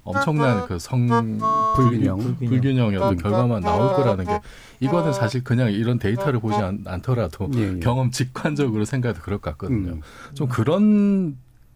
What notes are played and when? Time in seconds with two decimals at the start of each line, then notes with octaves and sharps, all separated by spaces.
0.14 C#4
0.38 A#3
0.45 B3
1.09 A#3
1.41 A3
3.00 G3
3.31 F#3
3.63 G#3
3.77 G3
3.90 F#3
4.05 G3
4.27 G#3
4.85 G#3
4.90 G3
6.17 G3
6.50 G#3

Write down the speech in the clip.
엄청난 그 성 불균형. 불균- 불균형의 어떤 음. 결과만 나올 거라는 게 이거는 사실 그냥 이런 데이터를 보지 않, 더라도 예, 예. 경험 직관적으로 생각도 그럴 것 같거든요. 음. 좀 그런